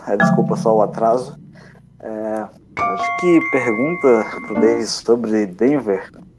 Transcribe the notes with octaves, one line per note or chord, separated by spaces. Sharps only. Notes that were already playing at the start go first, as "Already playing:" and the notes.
D3 F3 F#3 A3
F5 D6 C#7
F5 C#6 C7
C7 C#7
A#3 D4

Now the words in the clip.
É, desculpa só o atraso. É, acho que pergunta para o Davis sobre Denver